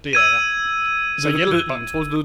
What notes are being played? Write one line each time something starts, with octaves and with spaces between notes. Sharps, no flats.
E6 G#6 D#7